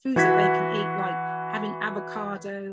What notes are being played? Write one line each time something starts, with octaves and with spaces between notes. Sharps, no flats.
E3 F#4 G#6 B6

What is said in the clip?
foods that they can eat, like having avocado,